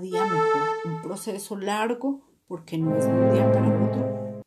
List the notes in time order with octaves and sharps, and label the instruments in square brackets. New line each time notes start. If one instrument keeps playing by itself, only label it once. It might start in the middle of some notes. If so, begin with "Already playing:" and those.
[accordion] A4
[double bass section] A2 C3 G#3 A3 C4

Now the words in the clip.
día mejor. Un proceso largo porque no es de un día para otro,